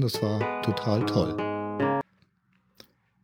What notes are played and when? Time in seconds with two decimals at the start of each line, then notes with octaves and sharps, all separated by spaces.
0.14 A4
0.40 G#3 B3 B4
0.71 B3
1.01 G#2
1.38 G#3
1.80 C#3 A#3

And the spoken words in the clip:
Das war total toll.